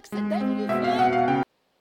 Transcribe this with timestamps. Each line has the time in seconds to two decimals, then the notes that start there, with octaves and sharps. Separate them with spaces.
0.12 G#3
0.41 C4
0.69 B2 E5
0.84 F5
0.99 B2 F#5
1.13 F5
1.28 C#3 G5